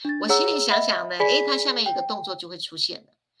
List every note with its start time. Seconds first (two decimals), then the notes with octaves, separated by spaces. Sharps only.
0.05 D4 A6
0.29 G#4 C#5 F#5 A#5 E6
0.71 D#5 E5 F#5 B5
1.20 G#4 D5 G#5 B5 B6
1.86 G5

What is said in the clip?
我心里想想呢，诶，他下面一个动作就会出现了，